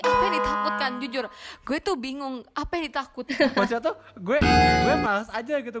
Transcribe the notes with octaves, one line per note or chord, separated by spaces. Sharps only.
G#3 B4
A#1 D#2 G#4 F#5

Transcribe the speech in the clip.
Apa yang ditakutkan? Jujur. Gue tuh bingung. Apa yang ditakutkan? Maksudnya tuh gue gue malas aja gitu.